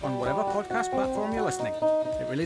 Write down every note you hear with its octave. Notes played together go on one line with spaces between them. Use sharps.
G3
G3
F#4
F#4
C4
G3
F#4
D#4
D#4
D#4